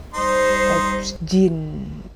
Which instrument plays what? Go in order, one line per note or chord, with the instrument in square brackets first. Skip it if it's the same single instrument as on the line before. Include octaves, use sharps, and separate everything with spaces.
[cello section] G3 C5 [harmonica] D#4 C6